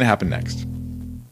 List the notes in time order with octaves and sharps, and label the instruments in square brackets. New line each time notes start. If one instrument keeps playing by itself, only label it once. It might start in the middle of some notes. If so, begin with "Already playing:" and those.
[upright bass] E1 B2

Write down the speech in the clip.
to happen next?